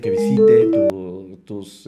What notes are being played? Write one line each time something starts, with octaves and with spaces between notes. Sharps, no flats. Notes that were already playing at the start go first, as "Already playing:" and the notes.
A#4
G#3
A4
E4
D5